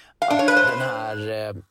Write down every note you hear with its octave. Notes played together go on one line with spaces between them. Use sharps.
F5
D4
C#5
B4
C5